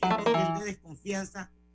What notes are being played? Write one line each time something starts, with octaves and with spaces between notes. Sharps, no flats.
F#3
A3
G#3
A#3
E3